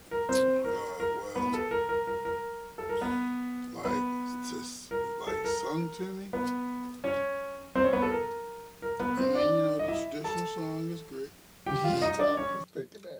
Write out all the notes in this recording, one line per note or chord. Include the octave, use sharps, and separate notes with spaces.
A#4
C4 C5
A#4
A#4
B3 B4
A4
A#4
A#4
A#4
A#4
A4
A#4
B3 B4
B3 B4
A#4
A4
A#4
B3 B4
C#4 C#5
C4 C5
C#4 C#5
B3 B4
A4
A#4
A#4
B3 B4
C4 C5
D4 D5
D#5
E4 E5
A4 A5
G4 G5
F4 F5
D#4 D#5
D4 D5
C#4 C#5